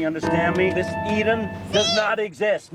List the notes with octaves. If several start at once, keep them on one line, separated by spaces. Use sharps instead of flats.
G1 F2 E3 D#4 D#5 E5 A5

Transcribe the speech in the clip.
You understand me? This Eden does not exist.